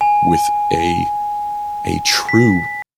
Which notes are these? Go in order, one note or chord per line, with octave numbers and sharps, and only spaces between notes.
G#5
B6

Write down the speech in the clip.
with a a true,